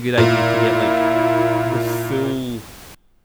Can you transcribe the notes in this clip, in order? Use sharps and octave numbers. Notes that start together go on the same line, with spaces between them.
A#2 E4 F4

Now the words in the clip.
good idea to get like the full